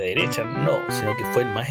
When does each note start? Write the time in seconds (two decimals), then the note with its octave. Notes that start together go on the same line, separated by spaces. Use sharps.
0.17 E4
0.20 B2 D4
0.44 E4
0.55 G3
0.66 F4
0.88 B2 G4
1.07 C5
1.12 B4
1.23 G3
1.34 G4